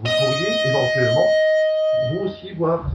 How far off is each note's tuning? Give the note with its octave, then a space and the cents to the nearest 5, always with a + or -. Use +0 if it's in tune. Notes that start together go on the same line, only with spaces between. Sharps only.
D#5 +10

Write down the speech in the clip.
vous pourriez éventuellement vous aussi voir,